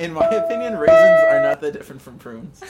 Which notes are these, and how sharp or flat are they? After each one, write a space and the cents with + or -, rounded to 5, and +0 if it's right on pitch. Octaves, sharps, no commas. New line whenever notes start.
E5 +10
E5 -20